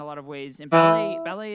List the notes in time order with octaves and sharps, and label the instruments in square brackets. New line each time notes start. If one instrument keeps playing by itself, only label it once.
[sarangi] E3